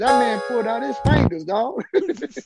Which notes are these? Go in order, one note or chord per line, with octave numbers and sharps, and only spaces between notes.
G#4 B4 C#5 F5 G#5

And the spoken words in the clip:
That man pulled out his fingers, dog.